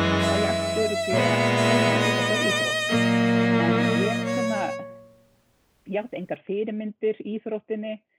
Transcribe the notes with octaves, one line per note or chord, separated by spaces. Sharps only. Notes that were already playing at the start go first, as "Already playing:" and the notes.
Already playing: F#2 E3 G#3
E5
A#2 G#3 B3
E5
D#5
A#2 F#3 A#3
D#5
C#5